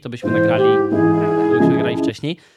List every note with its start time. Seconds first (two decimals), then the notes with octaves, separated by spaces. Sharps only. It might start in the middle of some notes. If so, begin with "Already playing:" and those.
0.23 G#2 E3 G#3 C5
0.57 G4
0.91 G#2 E3 G#3 G#4
1.60 C#3 F3 G#3 E4